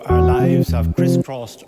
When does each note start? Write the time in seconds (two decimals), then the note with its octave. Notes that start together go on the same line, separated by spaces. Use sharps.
0.09 E2 F#4
0.40 C3 F3
0.68 E2
0.98 C3 F3